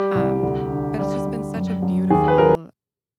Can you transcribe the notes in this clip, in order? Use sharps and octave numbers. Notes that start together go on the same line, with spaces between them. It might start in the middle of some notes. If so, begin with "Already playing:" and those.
Already playing: G3 G4
C2
D2
D3
G3
G3
F#2
F#2
D#2 G#4
B4
F#3 A#4